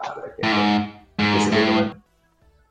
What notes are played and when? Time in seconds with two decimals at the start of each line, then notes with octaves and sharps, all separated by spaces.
0.43 A2
0.52 G#2
1.19 G#2
1.52 A2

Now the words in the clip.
squadre che, che secondo me